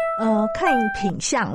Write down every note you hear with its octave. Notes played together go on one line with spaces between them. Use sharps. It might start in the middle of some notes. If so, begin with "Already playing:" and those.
Already playing: E5
G5